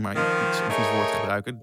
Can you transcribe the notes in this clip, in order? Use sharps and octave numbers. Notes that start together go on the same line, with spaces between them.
D#3 F3
A3 D#4 G#4 A#4 C#5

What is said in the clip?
maar iets, een vies woord te gebruiken.